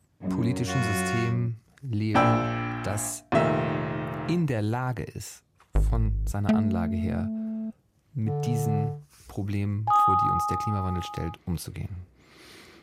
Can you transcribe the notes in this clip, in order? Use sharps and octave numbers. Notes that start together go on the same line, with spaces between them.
F#2
F4 F#4
A#1 A#2 D4 G5 B5 E6
F1 A#2 D#3 E5
G#1
A3
D3
G#5 D#6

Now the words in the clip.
politischen System leben, das in der Lage ist, von seiner Anlage her mit diesen Problemen, vor die uns der Klimawandel stellt, umzugehen?